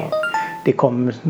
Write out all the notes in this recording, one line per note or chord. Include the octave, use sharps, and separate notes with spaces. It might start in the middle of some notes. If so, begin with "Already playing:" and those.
D#5
F6
A5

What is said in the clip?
var- Det kom